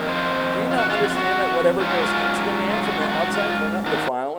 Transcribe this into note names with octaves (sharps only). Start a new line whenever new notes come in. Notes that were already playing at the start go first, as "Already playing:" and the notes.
Already playing: F2 D#3 A#3
C5
F4
F#4
F4
F#4
F4
F#4
G#2 F#3 C#4 F4
F#4
F4
F4
F#4
F4
F#4
F4
D#3 A#3 D#4 F#4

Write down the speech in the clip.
Do you not understand that whatever goes into the man from the outside cannot defile